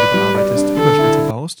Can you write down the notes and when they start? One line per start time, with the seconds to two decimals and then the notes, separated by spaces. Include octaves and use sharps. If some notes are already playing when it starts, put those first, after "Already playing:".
Already playing: B4 D5
0.14 G3
0.35 D5
0.55 D4
0.77 D3 A4
0.98 E4